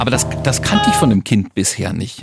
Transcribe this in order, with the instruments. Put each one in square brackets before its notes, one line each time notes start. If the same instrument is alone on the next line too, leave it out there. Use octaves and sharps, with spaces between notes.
[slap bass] D#2 A2 C3
[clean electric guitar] G#4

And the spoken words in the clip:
aber das, das kannte ich von dem Kind bisher nicht.